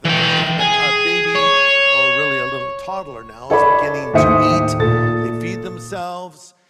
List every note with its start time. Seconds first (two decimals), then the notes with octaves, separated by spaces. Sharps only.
0.05 E3 G5
0.59 G#4
1.35 C#5
3.50 A4 C#5 D5 B5
4.14 D#2 A2 C5 E5 D#6 C#7
4.79 A#2 A4 A6